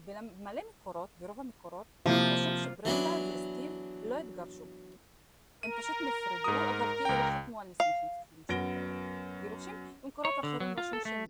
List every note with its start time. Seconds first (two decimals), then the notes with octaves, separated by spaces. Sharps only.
2.06 C3 F3 A#3 E4
2.85 E3 F#3 B3 D4
5.63 A#4 D#7
6.44 G#2 D#6
7.05 C#2 G5
7.80 F5
8.49 F#2 B3 A#6 D7 G7
10.25 C#5
10.43 D3
10.60 F#3
10.78 F4
10.93 A4
11.05 A3